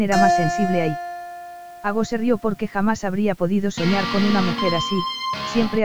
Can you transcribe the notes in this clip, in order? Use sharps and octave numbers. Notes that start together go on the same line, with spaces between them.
F4 F5
A#3 C#4
C6
G#3 C#4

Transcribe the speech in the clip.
era más sensible ahí. Ago se rió porque jamás habría podido soñar con una mujer así, siempre